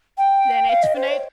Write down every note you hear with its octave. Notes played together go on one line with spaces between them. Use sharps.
G5
F5
D#5
C5
C#5